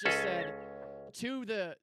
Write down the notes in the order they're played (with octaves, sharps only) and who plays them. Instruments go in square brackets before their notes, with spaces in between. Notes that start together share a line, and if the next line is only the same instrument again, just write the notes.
[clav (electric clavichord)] C#2 C#4 G#4 A4